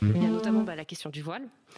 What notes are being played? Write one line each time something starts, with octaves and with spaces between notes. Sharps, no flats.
G#2
A2
F3
A3